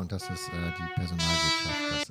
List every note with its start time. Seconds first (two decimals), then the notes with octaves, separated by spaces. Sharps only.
0.21 F#4
1.19 E4
1.69 D4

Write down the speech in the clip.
und das ist äh, die Personalwirtschaft. Das